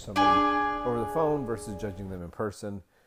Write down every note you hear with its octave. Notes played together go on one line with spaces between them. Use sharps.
D4 G#4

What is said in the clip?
somebody over the phone versus judging them in person